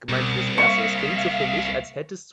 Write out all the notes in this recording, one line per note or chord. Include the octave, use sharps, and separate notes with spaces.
C2 B2
A#3 E5 F5 C#6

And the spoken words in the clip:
gemeint fürs erste. Das klingt so für mich, als hättest